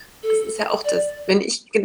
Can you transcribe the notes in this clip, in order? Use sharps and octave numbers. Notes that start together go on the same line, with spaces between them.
A4
D5